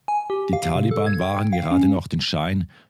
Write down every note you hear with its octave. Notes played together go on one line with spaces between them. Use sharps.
G#5
G4
F5
C3
A4
G#6
G5
F5
C#4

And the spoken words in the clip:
Die Taliban waren gerade noch den Schein,